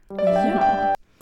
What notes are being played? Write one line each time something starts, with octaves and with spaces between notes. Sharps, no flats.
G3
D5
G2 E5
G5
G2
G5
G2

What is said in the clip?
Ja.